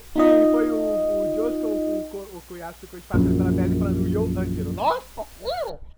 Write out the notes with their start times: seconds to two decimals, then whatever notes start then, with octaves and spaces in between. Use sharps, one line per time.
0.16 D#4 F4 D#5
3.14 A#1 F#2